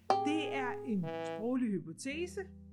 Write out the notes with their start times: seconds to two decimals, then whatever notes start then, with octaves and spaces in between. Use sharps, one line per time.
0.10 G4 G#4
1.03 E3